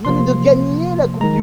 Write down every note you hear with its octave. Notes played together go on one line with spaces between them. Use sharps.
C3 F3 A#3 C6
D#3 G#3 A#5